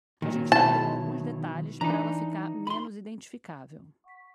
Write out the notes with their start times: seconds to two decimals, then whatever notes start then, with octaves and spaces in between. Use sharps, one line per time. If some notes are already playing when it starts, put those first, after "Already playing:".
0.22 A#2 D#3 F#3
0.52 B2 E4 A5
1.81 E3 D4 D#4 A#5
2.67 B5 C6